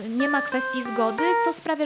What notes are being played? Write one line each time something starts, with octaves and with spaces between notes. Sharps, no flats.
D5
C5
G4
A#4